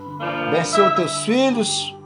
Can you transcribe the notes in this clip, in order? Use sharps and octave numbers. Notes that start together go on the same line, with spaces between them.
A#2 F3 A#3 D5
E5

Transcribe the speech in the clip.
Abençoa teus filhos,